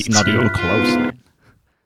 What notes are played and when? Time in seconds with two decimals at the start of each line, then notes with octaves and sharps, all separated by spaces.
0.13 G2 E4 F4 F6 F#6 B6
0.58 G#2 D3 E3 B3 E4 F4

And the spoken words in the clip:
It's not to. even close, man.